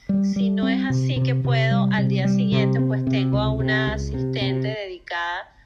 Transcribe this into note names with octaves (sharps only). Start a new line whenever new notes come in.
G3
G3
C4
C3
C3
C3
G3
C3
G3
C3
C4
C3
C#2
C3
C#2
C3
C3